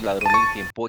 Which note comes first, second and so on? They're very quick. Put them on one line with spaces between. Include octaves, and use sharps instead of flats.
D#7 A5 A6 C#6